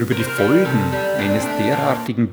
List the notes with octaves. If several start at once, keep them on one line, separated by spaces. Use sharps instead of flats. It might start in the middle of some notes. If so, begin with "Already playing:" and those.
C3 A#4
C5
A#4
G3
C3 A4
G3
A#2 D4
C4
A3 D4
A#2 A#3